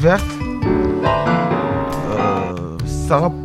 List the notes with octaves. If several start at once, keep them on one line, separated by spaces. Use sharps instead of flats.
F#2 A2 D3 F#3 G3
B4 C5 D5 E5 G#5 A#5
F2 A#2 E3 F5 D6 F#6
G#1 D#2 C#3 A#3
A1 B3 F5 G5 D#6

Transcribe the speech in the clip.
vertes. Ça,